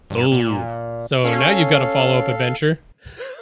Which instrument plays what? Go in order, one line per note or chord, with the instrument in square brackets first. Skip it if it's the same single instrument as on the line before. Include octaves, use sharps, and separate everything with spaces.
[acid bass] G2
A#2
[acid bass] C#4 [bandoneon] A4 F5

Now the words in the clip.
Oh, So now you've got a follow up adventure,